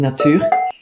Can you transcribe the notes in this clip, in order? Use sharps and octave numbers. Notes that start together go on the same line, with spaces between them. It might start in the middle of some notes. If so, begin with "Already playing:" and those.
A#4 D5
E5
F#5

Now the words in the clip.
natuur,